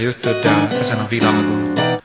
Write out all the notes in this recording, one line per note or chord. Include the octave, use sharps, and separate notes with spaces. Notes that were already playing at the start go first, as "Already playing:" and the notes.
F#4 D#5
F2 D#3 D4 D#4 D5 G#5
C3 B3
F2 G#3 D4 F#4 C5 C#5
B2 E3 D#4 D5 F#5 G5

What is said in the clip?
jöttöddel ezen a világon.